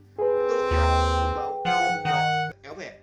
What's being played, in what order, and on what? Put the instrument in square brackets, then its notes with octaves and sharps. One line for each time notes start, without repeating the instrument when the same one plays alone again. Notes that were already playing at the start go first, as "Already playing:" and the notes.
[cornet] C4 [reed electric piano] G#4 B4
[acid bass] D#2 [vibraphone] G5
[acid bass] F3 [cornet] F#5
[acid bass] D#3 [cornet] F#5